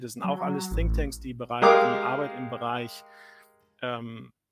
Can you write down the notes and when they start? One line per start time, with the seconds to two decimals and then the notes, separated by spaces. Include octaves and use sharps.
0.24 F#3
0.71 A1
1.62 G#3 G4 A#4 F5 D6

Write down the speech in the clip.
Das sind auch alles Think Tanks, die, die Arbeit im Bereich ähm,